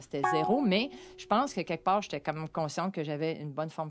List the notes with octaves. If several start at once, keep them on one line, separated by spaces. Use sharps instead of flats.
F#4 G#5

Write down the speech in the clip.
C'était zéro. Mais je pense que quelque part, j'étais quand même consciente que j'avais une bonne forme